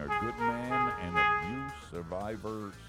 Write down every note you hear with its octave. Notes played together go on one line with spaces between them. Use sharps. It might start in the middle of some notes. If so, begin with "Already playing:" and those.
G#4
A#4
G#4
G#4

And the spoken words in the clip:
a good man and abuse survivor